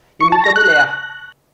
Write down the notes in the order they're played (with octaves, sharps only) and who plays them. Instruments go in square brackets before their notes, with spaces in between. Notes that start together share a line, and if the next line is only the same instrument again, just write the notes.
[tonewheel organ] C#6
A5
A#6
F#6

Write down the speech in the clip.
E muita mulher.